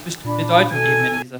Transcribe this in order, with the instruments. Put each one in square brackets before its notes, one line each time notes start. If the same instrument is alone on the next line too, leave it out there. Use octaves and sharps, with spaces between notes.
[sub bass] A#2 [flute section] D4 B5
[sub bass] B2 [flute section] A4 [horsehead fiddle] G#5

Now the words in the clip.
es Bedeutung eben in dieser